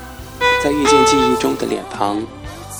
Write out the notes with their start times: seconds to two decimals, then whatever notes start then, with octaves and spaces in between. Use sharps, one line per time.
0.41 B4
0.85 A4